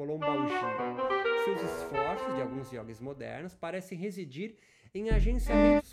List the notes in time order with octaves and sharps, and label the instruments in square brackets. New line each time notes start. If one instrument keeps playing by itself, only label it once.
[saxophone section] D4
F#4
C5
B2
C4
G4
A#4
E2
A4
C4
[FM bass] F1
[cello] G#3 D4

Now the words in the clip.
ou lombalgia. Seus esforços, de alguns yogis modernos, parecem residir em agenciamentos